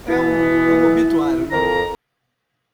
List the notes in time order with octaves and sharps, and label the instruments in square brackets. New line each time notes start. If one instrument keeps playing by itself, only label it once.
[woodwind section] B2 E3 B3 [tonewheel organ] E4
[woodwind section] F2 A#4 A#5